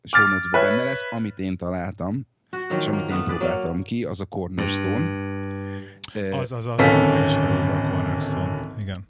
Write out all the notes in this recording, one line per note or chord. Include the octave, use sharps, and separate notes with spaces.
D6 F6 A6
B4 C#5 E5
F#4
D#3 F3 F#3 A#3
A#3
A3 B3 B4 F5
G#4 B4 D5
F#3 A#3
G2
D1 G#1 C#4 A4 F5 B6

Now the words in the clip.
show notes benne lesz. Amit én találtam, és amit én próbáltam ki, az a Cornerstone. Az, az, az van nekem is felírva a Cornerstone, igen.